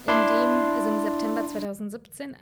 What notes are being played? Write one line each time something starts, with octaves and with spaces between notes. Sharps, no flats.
D4 E4 C6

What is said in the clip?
in dem, also im September 2017,